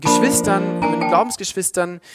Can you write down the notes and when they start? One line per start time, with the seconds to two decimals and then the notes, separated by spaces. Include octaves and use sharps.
0.05 F3 A#3 D4 A5 B5
0.44 F3 A#3 D4
0.82 F3 A#3 D4 G#5 A#5
1.01 G5 A5